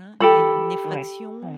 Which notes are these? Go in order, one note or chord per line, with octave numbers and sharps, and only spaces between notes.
G4 A4 B5